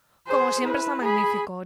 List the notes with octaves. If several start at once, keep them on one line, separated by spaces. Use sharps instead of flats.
G#4 C5
E4 B4
G#4 B5